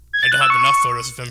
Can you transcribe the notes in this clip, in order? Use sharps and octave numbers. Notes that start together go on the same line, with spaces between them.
G#6
A6
F#6
E6
C#6